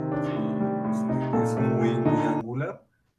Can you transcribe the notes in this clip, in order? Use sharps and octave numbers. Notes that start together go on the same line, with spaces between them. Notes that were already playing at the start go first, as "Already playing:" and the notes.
Already playing: C3 D#3
D4
A2
G3
A2
C3 D#4
A#2 A4
C3 A3
A#2
D3 D#4